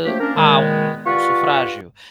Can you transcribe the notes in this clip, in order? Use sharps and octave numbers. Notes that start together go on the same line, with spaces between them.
F3 F#3 A3 A#3 D4 G4
A#3 C#4 D4 A#4
A#2 D#3 G#3 B3
F4 G4 B4 D5 F#5 C#6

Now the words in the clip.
há um, um, sufrágio